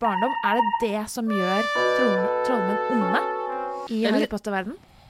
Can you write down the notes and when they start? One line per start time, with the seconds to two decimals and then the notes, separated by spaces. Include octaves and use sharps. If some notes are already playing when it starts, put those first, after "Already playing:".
0.04 A#5
1.29 D5
1.75 B2 B4
2.17 A4
3.01 C#4
3.48 C4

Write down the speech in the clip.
barndom. Er det det som gjør trollmenn, trollmenn onde i Eller- Harry Potter-verden?